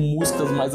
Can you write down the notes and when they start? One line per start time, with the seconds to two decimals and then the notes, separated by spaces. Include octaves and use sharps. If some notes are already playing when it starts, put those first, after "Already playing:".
0.21 E2 C3 F3 G#3 C#5
0.33 C5
0.46 B4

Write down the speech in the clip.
músicas mais